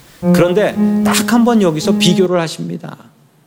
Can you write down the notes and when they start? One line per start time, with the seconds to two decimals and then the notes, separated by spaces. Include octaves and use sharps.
0.23 F3
0.75 G#3
1.81 G#3